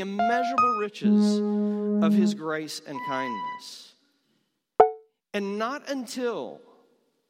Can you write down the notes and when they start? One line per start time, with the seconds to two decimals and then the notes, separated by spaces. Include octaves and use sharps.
0.19 F5
0.58 D#6
1.04 G#3
2.95 B5
4.80 A4 F#5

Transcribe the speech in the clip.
immeasurable riches of his grace and kindness. And not until,